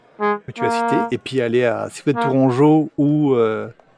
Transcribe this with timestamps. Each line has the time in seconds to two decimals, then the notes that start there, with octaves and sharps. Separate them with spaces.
0.21 G#3
0.59 A#3
2.16 A#3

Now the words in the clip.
que tu as citées et puis aller à, si vous êtes Tourangeau ou euh,